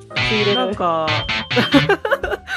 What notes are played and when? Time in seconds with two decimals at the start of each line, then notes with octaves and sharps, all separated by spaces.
0.17 A2
0.21 B2
1.08 A2
1.30 A2
1.52 B2
1.73 D3